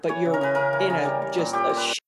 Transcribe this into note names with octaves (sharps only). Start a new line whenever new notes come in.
E3 C#5
C#3
A#4
C#3 B4
C#3 A#4
E3
C#3
G3
G3
A#2
A#2 G4
A#2
B4